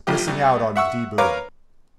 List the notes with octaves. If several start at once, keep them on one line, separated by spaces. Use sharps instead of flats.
A1 F3 G4
C2
E5 F#5 C#6 E6
A#4 B4 C#5 F5 D6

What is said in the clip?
missing out on D Boon?